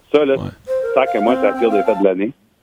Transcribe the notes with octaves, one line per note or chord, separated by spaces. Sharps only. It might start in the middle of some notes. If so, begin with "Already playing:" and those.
C5
A#4
F5
C4
G5
F5
A5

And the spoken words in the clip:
Ça, là, sac à moi, c'est la pire défaite de l'année.